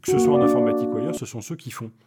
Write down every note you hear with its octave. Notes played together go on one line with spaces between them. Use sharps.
F#4
A#3
F#4
D5
D4